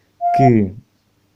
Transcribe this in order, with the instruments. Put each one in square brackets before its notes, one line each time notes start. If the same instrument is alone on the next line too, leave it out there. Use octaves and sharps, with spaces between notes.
[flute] F5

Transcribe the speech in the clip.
que